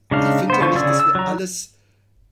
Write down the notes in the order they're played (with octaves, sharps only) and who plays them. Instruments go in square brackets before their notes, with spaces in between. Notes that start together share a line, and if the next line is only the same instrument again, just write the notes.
[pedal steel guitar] C#3 G#3 D4 D#4 F5
B3 C5
D3 F4 F5 C#6 G6
C#3 G#4 D5 E6
E6
F#3 A#5